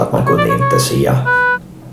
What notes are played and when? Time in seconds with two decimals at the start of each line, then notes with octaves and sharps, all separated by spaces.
0.27 C#5
0.38 D5
0.50 C#5
0.61 C#5
1.26 B4